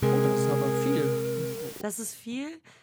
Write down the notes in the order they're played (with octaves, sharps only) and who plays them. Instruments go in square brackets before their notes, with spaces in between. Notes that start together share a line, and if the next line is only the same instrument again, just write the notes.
[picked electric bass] C3 [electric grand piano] G#3 [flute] G#4 [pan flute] A#4